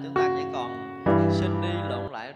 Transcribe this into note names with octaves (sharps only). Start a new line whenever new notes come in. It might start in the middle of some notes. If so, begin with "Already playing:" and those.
Already playing: C#3
F#4
G2 E3 G3